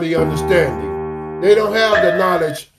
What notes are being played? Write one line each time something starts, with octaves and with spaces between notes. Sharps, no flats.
D#2
D#5 E5 G#6 A6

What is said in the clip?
the understanding. They don't have the knowledge,